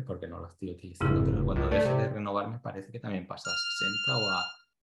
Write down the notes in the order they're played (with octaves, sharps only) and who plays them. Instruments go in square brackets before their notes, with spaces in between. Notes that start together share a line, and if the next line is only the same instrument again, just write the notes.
[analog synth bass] F1 [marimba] G#2 C#3 E4
[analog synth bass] C#2
[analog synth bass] A3 [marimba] D5
[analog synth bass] C3
[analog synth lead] F6